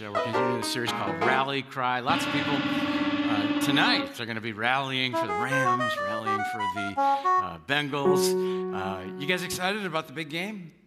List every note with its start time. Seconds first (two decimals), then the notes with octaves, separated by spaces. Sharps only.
0.15 B4 D#5 E5
0.33 D4 G4 A#4 C5
0.62 D#4
0.87 A#2 G#3
1.07 E3
1.21 G#3 A#3 F4 F#4 G#4
2.10 C#4 D4
5.13 E4
5.28 G#4
5.51 C5
5.65 F#4
5.80 D#5
5.97 D5
6.25 G4
6.38 F#5
6.59 B5
6.76 F5
6.97 C#4
7.24 F#4
8.05 F#3 F#4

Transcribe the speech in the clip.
we're continuing the series called Rally Cry. Lots of people uh, tonight, they're going to be rallying for the Rams, rallying for the uh, Bengals. Uh, you guys excited about the big game